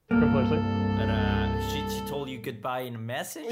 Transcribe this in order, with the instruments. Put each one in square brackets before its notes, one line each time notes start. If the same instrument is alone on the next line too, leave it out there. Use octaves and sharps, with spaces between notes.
[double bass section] C2 G2 [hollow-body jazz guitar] A#3 [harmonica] A4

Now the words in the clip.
completely. but uh, she she told you goodbye in a message.